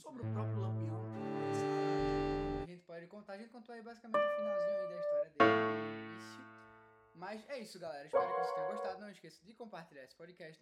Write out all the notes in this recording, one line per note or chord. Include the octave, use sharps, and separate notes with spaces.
A2
D3 G4
E1
D5
A2 A3 C#5 F5
A#4 B4 C#5 F5 F#5 C6